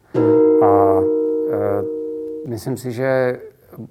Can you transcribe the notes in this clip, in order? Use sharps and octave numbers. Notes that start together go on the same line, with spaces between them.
D#4 E4 F#4 A#4 B4